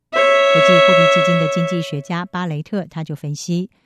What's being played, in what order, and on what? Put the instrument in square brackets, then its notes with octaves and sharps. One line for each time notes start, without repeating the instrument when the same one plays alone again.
[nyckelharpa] C#5 E5